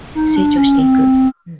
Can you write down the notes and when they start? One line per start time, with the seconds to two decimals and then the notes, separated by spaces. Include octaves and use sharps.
0.15 D#4
0.36 D4
0.57 C#4
0.79 C4